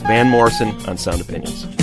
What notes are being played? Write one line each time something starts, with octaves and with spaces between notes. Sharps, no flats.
G#5